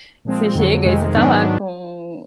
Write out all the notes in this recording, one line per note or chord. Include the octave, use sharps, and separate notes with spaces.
A#2 F3 G#3 C4
F2 D3 F#3
F2 C3 D#3 G#3
G#2 D#3 F#3 B3 D4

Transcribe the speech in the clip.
você chega e você tá lá com.